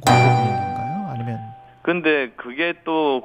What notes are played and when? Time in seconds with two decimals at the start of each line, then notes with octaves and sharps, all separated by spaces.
0.07 G2 B2 G5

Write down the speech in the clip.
공포 분위기인가요? 아니면 근데 그게 또